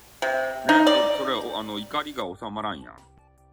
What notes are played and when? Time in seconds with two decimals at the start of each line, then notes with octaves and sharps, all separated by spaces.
0.22 C3
0.69 D#4
0.87 D5